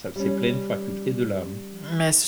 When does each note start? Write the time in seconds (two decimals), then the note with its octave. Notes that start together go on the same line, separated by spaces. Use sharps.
0.16 G3 C#4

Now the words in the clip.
ses pleines facultés de l'âme. Mais ce